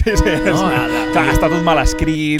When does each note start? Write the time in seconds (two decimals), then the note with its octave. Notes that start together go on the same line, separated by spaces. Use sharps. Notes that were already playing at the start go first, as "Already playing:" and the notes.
0.10 D#4 B4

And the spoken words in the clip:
Sí, sí, No, sí. la- Clar, està tot mal escrit.